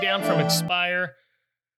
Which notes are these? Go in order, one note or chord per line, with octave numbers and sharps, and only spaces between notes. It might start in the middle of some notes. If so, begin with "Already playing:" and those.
Already playing: D5 F5
E3 A3 D4 E5 G5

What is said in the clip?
down from its spire.